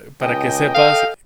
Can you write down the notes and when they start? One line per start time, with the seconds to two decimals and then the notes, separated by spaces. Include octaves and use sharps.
0.21 C#2 D#5 G5
0.75 A4 F5